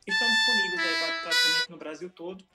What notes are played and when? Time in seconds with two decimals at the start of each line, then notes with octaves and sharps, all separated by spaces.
0.11 A5
0.78 E4
1.31 B4